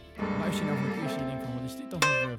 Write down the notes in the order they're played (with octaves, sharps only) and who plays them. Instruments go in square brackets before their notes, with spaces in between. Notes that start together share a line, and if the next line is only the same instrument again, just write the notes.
[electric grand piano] G2 G#3 [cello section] G3 A#3 A4
[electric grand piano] C4 E5
[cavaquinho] C5 [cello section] D5